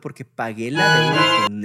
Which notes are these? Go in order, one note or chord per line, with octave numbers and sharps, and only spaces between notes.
D#3 G#5 B5 F#6
E4 C5 C6 F6